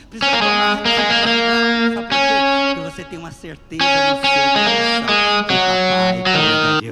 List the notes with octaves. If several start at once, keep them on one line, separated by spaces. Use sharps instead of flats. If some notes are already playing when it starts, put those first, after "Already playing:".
C#4
A#3
G#3
A#3
G#3
A#3
G#3
A#3
C#4
C#4
C#4
G#3
A#3
G#3
F#3
F#3
D#3